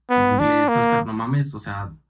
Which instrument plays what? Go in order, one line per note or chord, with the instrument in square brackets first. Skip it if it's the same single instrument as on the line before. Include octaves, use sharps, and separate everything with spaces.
[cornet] B3
D4
A#3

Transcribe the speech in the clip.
Ujú. Y le dice Oscar, no mames, o sea,